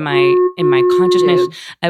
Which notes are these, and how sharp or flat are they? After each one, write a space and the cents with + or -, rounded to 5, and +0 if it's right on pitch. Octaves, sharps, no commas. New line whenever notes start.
F#4 -35
F#4 -45